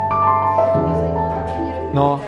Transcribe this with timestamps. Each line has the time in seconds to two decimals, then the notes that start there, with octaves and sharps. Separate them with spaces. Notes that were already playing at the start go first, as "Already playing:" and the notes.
Already playing: G2 D3 E5 G5 A5
0.11 D6
0.22 A5
0.27 C6
0.42 A5
0.58 E5
0.74 E2 E3 D5
0.95 A4
1.16 A5
1.36 G5
1.58 E4
1.78 G4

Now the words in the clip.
Proto mě zajímala ta první republika, No.